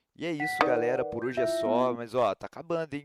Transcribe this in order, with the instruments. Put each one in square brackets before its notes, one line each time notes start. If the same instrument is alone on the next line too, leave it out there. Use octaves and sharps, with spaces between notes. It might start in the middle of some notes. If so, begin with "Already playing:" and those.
[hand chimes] F#5 [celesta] B6
[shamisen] D#3 [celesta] A#4 B4 D5
[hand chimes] G6
[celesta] E4 F4 [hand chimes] E5
[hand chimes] B3